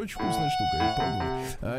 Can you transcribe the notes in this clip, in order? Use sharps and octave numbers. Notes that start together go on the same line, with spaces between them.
A2 F#5
A2
C3
C3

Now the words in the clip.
очень вкусная штука. Пробовали. А,